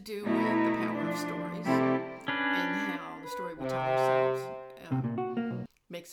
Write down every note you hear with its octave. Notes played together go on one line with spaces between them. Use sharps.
B2 A3 D#4 E4
F3 D4
C3 G3 A3 E4 G4 A4
C#4 D4 B4
B4
C3
C3
A#2
F#4
A#3
B1